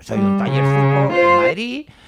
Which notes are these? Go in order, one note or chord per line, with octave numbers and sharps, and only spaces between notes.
G3
C#3
F4 C5